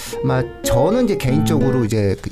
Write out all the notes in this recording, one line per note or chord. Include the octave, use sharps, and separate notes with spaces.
A#4
F4
C#4
G#4
A2
B3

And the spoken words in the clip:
아마 저는 이제 개인적으로 이제